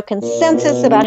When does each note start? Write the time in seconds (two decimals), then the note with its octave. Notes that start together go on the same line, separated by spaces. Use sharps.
0.22 A#2
0.54 B2
0.85 C#3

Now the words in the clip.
consensus about